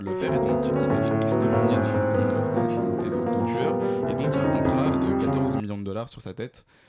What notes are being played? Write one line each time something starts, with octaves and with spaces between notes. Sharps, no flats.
F#3
C4
D2
A#3
D2 B3
C4
D3
C#4
A2 C#4
A2
F#3 B3
A3
A2 A#3
B3
G#2 C4
G#2 C4
G#2 B3
D#3
F3 A#3
F#2
F3
B3
F3
A#3
A#2 A#3
A#3
G3
B3
G3
C2
D3 C4
C#4
F2 D#4
D#4
F2
F2
G3
C#3